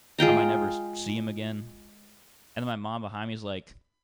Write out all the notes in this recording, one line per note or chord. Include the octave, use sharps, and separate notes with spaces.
G#3 F4 G5 A#5